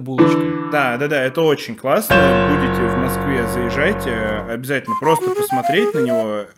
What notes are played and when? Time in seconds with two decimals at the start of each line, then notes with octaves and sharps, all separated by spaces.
0.18 D3 E3
2.10 F#1 F4 C#5 G6 E7
4.88 C6
5.03 A#5
5.20 F#4
5.35 G#4
5.50 G5
5.63 F5
5.76 G#4
5.93 A#4
6.08 E5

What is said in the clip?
булочка. Да, да, да, это очень классно. Будете в Москве, заезжайте, обязательно просто посмотреть на него.